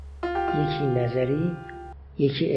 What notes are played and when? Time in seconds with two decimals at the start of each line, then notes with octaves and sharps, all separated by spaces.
0.23 F4
0.35 G4
0.48 F4